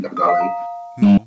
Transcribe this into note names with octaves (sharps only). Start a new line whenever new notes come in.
D#6
F5
A#5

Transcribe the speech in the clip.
tak dalej. no,